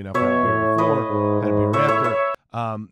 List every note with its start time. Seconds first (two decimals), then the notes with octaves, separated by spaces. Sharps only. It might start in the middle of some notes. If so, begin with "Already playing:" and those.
0.14 B2 C#5 E5
0.46 A2
0.78 B4 D#5
1.09 G#2
1.42 G#2
1.73 A2 C#5 E5
1.88 C#5 E5
2.04 C#5 E5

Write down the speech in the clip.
enough, had a beer before, had a beer after. Um,